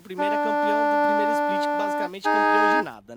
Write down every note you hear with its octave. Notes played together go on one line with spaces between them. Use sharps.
D4
D#4 G#4 G#5